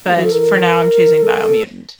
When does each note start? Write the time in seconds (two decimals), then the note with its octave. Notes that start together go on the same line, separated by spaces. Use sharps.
0.23 A4
0.32 A#4
1.22 A4
1.39 A#4
1.44 A4